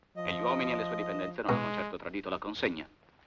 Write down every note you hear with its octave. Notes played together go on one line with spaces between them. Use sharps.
F3 D#5
B2 G#3